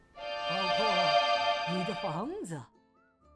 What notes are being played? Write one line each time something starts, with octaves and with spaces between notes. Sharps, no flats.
D5 F5 A5 D6 D#6 G6